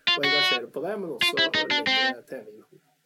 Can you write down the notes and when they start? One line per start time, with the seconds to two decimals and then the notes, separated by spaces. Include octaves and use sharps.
0.08 F4
0.24 F#4
1.22 F4
1.38 E4
1.55 D#4
1.71 D4
1.87 C4